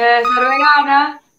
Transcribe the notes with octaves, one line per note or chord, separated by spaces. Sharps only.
D#6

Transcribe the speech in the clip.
de ser vegana